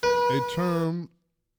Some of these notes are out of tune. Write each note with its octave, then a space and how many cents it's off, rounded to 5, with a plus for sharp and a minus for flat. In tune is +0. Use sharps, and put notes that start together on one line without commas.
B4 -30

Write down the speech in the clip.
a term